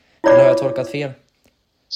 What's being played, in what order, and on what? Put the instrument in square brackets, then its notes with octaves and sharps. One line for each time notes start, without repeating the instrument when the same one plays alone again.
[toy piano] E4 F4 C#5 D5 D6